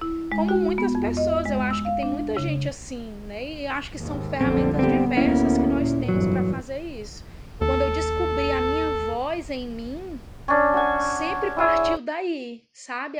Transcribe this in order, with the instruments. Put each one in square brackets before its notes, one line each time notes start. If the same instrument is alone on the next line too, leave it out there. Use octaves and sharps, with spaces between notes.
[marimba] E4
G#3
F#4
B3
F2
D#5
G#3
E6
F5
D4
C#3
[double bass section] D#2 G#2
[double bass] B1 F2 [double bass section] A#2 D3 G3 [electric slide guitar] C4
[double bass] B3 [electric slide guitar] C4 G4
[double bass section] D2 A#3 [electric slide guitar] C#4 E4
[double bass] A#2
[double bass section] G1 F2 E3 [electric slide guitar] F#3
[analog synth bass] D#2 [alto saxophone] A4
[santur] C#4 D4
F#4 G#5
E4 G#4 E5